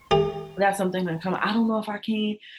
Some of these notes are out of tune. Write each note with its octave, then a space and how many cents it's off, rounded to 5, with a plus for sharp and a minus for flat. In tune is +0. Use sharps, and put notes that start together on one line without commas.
A3 +5 G4 +45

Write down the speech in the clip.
that's something that come. I don't know if I can,